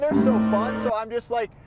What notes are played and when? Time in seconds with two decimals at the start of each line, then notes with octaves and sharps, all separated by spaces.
0.11 G2
0.16 A2 A3 C4 D#4 A#4 D5